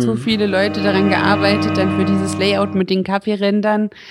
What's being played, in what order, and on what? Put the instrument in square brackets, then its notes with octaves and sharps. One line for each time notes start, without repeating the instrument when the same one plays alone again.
[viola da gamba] G2 D#3